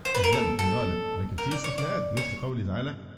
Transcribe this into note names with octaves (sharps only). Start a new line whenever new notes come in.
C5
B4
A#4
A4
A4
A#4
D5
C#5
D5
C#5